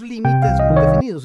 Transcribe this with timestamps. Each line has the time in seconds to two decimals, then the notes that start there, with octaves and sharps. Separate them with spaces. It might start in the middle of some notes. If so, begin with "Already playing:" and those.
0.25 C3 G5
0.42 F5
0.48 C2
0.60 D#5
0.70 D#3
0.77 C#5